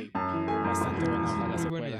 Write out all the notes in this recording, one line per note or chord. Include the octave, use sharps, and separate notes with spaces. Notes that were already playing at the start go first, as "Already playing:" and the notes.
F#2 A5
E3
A3 G#5
F#2
E1
E3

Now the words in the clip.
Sí, bastante buena, Esa ojalá es muy se buena pueda.